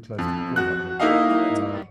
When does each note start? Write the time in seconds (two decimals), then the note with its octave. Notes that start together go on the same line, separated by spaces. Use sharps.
0.18 F2
0.56 F#4 F#6
0.99 A#3 D#4 E4 D#5 F5